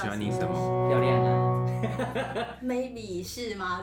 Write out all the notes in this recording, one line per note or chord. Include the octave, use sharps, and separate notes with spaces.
B2 F#3